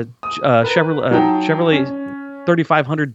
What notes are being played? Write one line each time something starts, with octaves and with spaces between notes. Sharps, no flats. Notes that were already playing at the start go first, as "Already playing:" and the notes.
D#6
A#4 B4
F#3 D#4 G5 A5
C#4